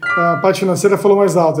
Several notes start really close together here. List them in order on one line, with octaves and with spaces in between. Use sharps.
F6 B6 D6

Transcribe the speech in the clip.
a parte financeira falou mais alto.